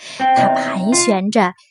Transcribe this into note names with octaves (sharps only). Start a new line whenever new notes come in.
C4 G5
E2 C3 D#4
F4